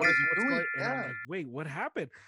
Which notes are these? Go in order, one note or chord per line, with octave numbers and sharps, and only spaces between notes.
F6 A6 B6 C7 D7 D#7